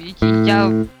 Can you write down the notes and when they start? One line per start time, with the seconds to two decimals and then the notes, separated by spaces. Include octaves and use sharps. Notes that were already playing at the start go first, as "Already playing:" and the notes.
0.22 A2